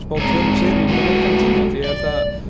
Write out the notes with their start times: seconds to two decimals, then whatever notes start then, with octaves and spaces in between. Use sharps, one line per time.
0.17 G#2 G#3 C4 C#5 A#5
0.88 G#3 A3 F#4 B4 C#5 F#5
1.84 D5